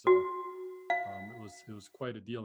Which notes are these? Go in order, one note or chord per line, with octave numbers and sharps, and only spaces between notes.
F#4
F5